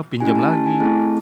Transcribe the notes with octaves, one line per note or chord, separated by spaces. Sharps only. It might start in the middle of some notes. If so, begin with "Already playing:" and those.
A3 C#4 E4 G4 G#5
A5
A5
G#5
A3 C4 E4 G#4 A5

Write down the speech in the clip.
pinjam lagi.